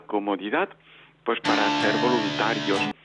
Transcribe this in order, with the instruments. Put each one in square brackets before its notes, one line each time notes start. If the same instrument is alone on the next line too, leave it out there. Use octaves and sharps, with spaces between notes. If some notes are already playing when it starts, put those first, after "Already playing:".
[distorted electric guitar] D2 [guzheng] D4 F4
[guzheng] B2 A3
G#3 B3 D4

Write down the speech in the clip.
comodidad, pues para ser voluntarios